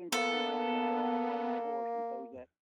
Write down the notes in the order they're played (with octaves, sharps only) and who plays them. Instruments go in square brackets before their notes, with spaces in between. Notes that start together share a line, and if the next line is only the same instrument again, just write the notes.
[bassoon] A#3 [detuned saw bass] B3 [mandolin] A4